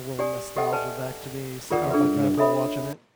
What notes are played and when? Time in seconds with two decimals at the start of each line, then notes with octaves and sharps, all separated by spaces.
0.19 G4 D5 G#5 D#6
0.57 G4 A4 D#5 E5 F#5 G5
0.73 B4 D5 G#5 A5
1.70 F4 G#4 A#4 D5 F#5 D#6
1.90 D4 G#4 A4 B4 E5
2.38 A4 C#5 D#5 E5 B5 D#6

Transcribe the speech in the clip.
little nostalgia back to me sitting with Powerful my drug. grandpa watching it.